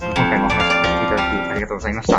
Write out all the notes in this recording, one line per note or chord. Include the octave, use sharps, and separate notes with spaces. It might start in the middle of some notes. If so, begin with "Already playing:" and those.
Already playing: F3 C5
F2
F2 D5
F5
D5
F3
G3 F5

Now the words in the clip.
あの今回もお話聞かせていただきありがとうございました。